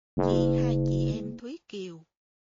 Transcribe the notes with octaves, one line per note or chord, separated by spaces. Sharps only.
F#1